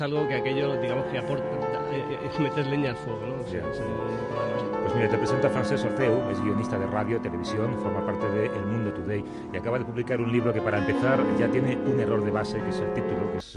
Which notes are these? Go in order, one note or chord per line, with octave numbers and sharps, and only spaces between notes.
D2 G#4
F3
F3
F3
D2
F3
F3
D3
F3 A4
D3
D3
F3
D3 A4
D3
D2
D2
F3 B4
D2
D2
C#3 C#5
F3 B4
D2 A4
D2 B4
D5
D2 C#5
G#2 B4
F3 A4
G#2 G#4
G#2 A4
F3 C#5
G#2
F3
G#2
C#2 D5
B2
B2
C#2
C#2
B2
B2
C#2
G#2 C#5
F3 B4
F3 A4
F3 B4
F3 C#5
G#2
G#2
G#2
B2
C#2
C#2
C#2
C#2
C#2
B2
B2
F3 D5
F3 F4
F3 C#4
F3 B3
G#2 A3
G#2
G#2
G#2
C#3 G#3
F3
D2
F3
D2 F#3
F3 G#3
C#3 A3
D2 A3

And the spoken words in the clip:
algo que aquello, digamos que aporta, metes leña al fuego, ¿no? O sea, Ya, es un problema así. Pues mira, te presenta Francesc Orteu, es guionista de radio, televisión, forma parte de El Mundo Today y acaba de publicar un libro que para empezar ya tiene un error de base, que es el título, que es